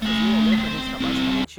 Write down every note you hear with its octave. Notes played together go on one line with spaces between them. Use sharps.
A3 G#5
C4
C4 E4